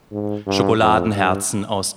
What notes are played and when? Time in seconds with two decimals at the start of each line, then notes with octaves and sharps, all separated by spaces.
0.12 G#2
0.47 G2
0.80 F2
1.14 G2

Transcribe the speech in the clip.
Schokoladenherzen aus